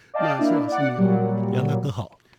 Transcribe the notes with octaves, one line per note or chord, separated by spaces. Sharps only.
D5 D#5 F5 G5 A5
A#3 D4 E4
D5 F#5
A#2 F#3 G3